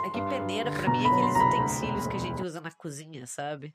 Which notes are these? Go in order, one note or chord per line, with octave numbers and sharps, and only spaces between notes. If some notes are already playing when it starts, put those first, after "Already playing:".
Already playing: C6
G2
G2
D3
B2 A#5
B5
F#3
C6
C2 A#5 B5
D2
E1
E1